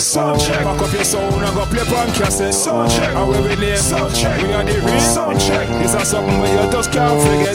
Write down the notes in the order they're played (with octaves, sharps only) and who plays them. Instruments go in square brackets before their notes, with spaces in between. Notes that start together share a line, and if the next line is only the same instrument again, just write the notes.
[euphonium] D3
D3
F2
F2
G2
A#2
C3
C3
A#2
G2
A#2
G2
A#2
G2
D3